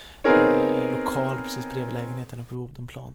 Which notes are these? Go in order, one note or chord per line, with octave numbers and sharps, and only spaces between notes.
B3 C4 D#4 G#4 A#4 C#5